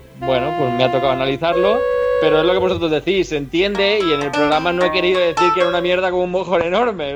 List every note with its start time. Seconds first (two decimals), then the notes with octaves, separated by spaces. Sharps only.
0.22 F4
1.52 B4 C#5
3.75 A#3
4.00 E4
4.21 F3
4.33 D4
4.52 C4
4.81 D#3
5.15 C#5
5.37 A4
5.60 C#5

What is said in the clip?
bueno, pues me ha tocado analizarlo. Pero es lo que vosotros decís, se entiende y en el programa no he querido decir que era una mierda como un mojón enorme.